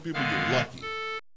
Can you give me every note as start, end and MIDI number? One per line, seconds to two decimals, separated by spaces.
0.14 0.62 50
0.14 0.62 51
0.14 0.62 56
0.14 0.62 59
0.14 0.62 77
0.14 0.62 89
0.81 1.17 69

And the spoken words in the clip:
people get lucky.